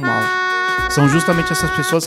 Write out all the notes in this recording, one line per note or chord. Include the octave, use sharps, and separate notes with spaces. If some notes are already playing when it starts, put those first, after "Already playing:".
F#4
F#4
G#4
F#4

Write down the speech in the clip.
mal. São justamente essas pessoas